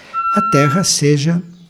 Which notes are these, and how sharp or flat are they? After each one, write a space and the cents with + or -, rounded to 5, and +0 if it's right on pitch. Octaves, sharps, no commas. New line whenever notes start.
E6 +40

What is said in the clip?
a Terra seja